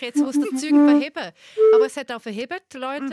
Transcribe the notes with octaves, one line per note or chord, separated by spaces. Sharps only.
D4
D4
C4
D4
A4